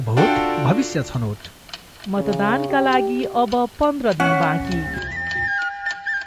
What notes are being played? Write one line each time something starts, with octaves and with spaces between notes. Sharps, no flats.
D4 F4 F#4 A4 G5
C#3
G4
C#4 F#5